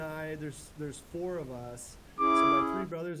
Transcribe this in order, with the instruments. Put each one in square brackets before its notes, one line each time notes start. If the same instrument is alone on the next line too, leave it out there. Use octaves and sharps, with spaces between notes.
[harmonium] C#4 E4 G#4 [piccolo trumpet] D6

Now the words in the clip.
I, there's there's four of us. So my three brothers